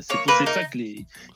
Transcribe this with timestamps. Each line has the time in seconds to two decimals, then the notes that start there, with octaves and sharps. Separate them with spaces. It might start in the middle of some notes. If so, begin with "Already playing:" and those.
0.10 A#3 C#5
0.28 A#3 B4
0.46 D#4 A#4